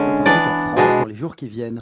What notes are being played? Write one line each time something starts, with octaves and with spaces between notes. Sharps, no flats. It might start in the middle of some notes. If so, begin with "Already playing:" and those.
Already playing: D3 G#3 C#4
E3 B3 D4 D5
B2 G#3 B3 D4